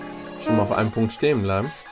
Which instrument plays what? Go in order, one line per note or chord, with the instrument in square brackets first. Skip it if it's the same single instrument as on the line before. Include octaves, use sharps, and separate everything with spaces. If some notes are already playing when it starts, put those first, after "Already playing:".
Already playing: [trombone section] C3 F3 G#3 D4
[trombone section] D#3 G3 A#3 F4 [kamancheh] D#4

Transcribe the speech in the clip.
schon mal auf einem Punkt stehen bleiben.